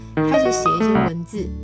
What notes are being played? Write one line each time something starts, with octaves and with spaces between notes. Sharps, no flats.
D#3
D#5
F#4
D#6
A3
C2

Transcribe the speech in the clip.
开始写一些文字，